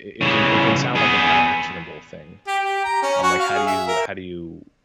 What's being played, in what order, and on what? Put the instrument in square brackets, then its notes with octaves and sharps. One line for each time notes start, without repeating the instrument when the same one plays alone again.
[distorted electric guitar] C#3 E3
B3 G#4
[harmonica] G4
G4
A#5
C#4
F#4
F5
G#4
E5
A#4